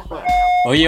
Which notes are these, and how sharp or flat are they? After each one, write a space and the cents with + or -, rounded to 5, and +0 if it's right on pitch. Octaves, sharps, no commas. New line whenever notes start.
F#5 -45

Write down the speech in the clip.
joda. Oye,